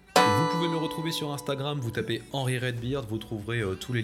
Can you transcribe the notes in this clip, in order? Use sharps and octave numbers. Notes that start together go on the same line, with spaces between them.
D3 B4